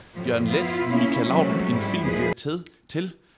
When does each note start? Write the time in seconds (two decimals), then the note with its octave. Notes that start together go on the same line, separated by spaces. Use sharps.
0.14 F#2 A2 F3
0.48 B3 E4 F4
0.87 C#3 A#3 C#4 E4
1.24 C3 F#3 G#3 A3 C#4
1.70 G#2 G3 G#3 E4
2.02 D#2 F3 G#4 B4